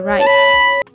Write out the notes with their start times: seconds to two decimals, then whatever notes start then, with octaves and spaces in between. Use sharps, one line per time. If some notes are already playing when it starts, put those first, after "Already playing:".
Already playing: C#5
0.20 A5
0.26 B5